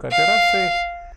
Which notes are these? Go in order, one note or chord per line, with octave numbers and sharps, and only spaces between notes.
F5